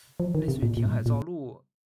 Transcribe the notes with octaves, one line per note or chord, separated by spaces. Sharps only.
F3
D#3
C3
A#2
A#2
G2
A#2
A#2